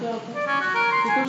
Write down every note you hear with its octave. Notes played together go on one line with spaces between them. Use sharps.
D5
C#4
F#4
A#4
C6
G#5